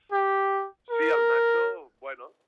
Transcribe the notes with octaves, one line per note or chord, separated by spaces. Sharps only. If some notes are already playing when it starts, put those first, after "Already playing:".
G4
A#4